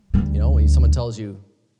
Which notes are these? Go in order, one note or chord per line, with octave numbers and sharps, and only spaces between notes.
D2 G3